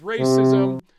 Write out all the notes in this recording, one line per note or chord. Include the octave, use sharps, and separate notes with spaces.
C3